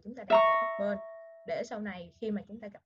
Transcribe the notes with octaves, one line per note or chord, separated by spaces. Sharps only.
E5 A#5 C#6